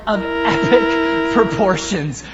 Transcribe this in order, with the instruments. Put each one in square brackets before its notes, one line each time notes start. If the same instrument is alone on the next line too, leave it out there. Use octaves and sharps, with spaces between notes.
[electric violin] E4 A#4